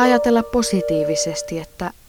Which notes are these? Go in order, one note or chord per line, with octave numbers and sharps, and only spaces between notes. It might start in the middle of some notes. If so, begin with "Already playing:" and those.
A#4 D5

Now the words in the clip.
ajatella positiivisesti, että